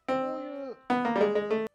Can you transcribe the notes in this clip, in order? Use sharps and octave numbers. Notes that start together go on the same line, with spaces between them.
C4
B3
A#3
G3
G#3
G#3
A3